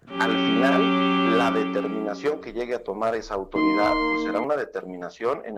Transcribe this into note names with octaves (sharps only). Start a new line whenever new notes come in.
F#3 C#4 G4
A#3 D#4 C6